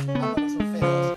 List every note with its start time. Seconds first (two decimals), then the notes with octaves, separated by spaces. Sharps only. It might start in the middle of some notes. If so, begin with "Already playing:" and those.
Already playing: C#3
0.08 C#4
0.15 B3
0.22 A3
0.37 D4
0.60 G#3
0.82 C#3 F3